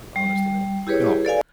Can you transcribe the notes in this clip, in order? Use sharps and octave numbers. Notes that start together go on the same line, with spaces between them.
G3
E4 G4 G#4 B4 C#5
A4 D5 F5 G#5